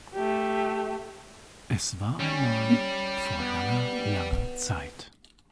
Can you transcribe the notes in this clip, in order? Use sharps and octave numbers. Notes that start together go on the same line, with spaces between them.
A3 G4
G3 C#4
B3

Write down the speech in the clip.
Es war einmal vor langer, langer Zeit.